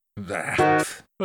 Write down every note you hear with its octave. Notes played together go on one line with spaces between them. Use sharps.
D#3 F#4